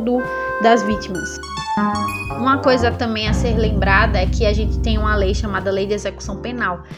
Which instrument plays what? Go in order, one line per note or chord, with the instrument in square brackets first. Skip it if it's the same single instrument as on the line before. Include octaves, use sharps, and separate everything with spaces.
[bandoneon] C5
[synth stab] F#6
C#6
A5
G#3
C#6
D#7
C#3
G2
F3
F2
[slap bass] F1 B1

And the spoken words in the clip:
do, das vítimas. Uma coisa também a ser lembrada é que a gente tem uma lei chamada Lei de Execução Penal,